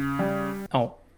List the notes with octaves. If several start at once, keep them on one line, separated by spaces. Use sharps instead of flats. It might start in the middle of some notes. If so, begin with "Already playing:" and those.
Already playing: C#3
G3